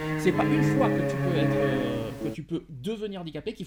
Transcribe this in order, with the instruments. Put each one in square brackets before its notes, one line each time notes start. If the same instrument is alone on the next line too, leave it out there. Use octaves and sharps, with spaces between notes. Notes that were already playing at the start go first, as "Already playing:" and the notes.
Already playing: [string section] D#3
[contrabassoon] G#2 [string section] D3
[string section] C#3
[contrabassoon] G#2
A2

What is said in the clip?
C'est pas une fois que tu peux être, euh, que tu peux devenir handicapé qu'il